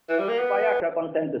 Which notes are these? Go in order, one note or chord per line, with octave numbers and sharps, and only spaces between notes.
E3
G3
A#3
B3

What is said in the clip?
Supaya ada konsensus.